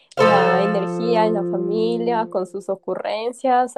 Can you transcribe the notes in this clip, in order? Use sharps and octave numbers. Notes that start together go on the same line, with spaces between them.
F3 A4 C5 F5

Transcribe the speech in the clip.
la energía en la familia con sus ocurrencias.